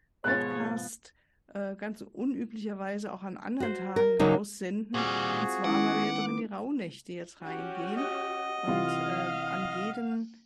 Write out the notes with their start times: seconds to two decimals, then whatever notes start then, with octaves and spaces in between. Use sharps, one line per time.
0.24 D#2 G#2 B2 F3 G#4 C#5 F#6 A6
3.60 F#4 C5
3.96 A#4
4.19 C#3 F#3 A#3 D#4
4.94 A#2 G3 C4 F4 F#4 G#4
5.64 D#3 G#3 B3 C#4 E4 F#5 D6
7.43 C#4 F#4 G4 F#5
7.96 D#5
8.68 C3 E3 F4 F5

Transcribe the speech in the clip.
Podcasts äh, ganz unüblicherweise auch an anderen Tagen raussenden. Und zwar, weil wir ja doch in die Rauhnächte jetzt reingehen und äh, an jedem